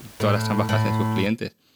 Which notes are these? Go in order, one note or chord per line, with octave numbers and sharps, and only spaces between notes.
A2
A2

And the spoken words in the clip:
todas las trampas que hacen sus clientes.